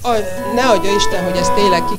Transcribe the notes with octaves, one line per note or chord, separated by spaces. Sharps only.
F#3
B3
E4
A4
F#3
B3
E2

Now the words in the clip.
ne adja Isten, hogy ezt tényleg ki